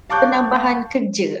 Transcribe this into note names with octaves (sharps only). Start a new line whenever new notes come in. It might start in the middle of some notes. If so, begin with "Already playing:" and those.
F5 A5 C#6 D6 F#6 G6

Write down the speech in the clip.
penambahan kerja.